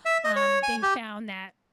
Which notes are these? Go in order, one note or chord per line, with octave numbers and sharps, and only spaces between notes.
E5
D#5
C#5
G#5
G4